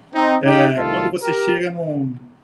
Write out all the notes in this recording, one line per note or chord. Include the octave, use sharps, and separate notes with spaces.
C4 D#4
D#4 G4
C2 C3 D#3 A3 F4 A4
G4 A#4